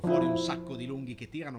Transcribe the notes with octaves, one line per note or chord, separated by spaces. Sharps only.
F3 E4